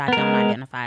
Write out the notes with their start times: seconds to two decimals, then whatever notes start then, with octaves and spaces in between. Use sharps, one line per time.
0.08 B3
0.13 A#4
0.17 G#3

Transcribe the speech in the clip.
i don't identify